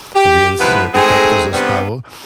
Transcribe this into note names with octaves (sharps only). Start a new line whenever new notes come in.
G4
G#2 F3 B3 E4 B4
G#3 A3 C4 D#4 G#4
G2 C3 G3 B3